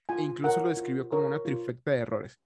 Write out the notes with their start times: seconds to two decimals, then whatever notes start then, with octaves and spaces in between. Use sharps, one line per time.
0.09 F4 G#5
0.44 A#4 C#5 F#5
0.77 F4
1.12 A#4 C#5
1.45 F4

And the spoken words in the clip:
e incluso lo describió como una trifecta de errores.